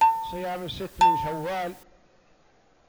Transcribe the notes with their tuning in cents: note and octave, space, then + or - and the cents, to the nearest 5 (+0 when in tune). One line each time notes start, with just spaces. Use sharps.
A5 +35
A5 +35